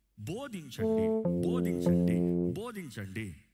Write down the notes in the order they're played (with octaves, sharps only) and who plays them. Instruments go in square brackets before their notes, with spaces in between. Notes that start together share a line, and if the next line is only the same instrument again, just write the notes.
[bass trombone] A3
[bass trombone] F2 [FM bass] F3
[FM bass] F3